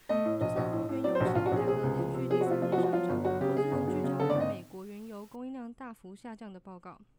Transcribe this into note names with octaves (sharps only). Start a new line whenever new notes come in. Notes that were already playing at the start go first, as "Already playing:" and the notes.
A3 D#5
A2
A#1 D#5
A#1
A2
A2
F#3 D5
C5
A#1
F#4
A#1 F4
F#4
A#1 G#4
C3 G#4
C#2
F3
C3
F3 G#4
F#4
C3 F4
F3 F4
F#4
F3
F#4
F#3 F4
G1
F#3 F#4
C#3 G4
C#3 G#4
G1
F#3
C#3
D3 A4
D5
G#1
D#5